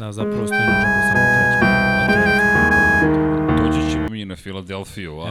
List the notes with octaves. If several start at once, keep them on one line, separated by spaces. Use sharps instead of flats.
G#3
G5
C2
G#5
B2 G#5
C2 G5
G#3 G5
G#5
G5
G#5
D#2
G#5
D#3
D#2